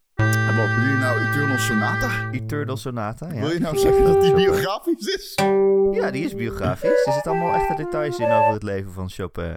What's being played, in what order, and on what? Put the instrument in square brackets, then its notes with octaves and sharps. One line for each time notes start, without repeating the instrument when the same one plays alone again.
[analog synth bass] A2 [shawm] G4
[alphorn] G4
[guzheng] G3
[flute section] B4 C#5 D5
D5 G#5 A#5
G4 G5 A5
F4
C#5 D5 A5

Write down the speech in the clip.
Wat bedoel je nou, Eternal Sonata? Eternal Sonata. Ja, Wil je nou zeggen dat die Chopin. biografisch is? Ja, die is biografisch. Er zitten allemaal echte details in over het leven van Chopin.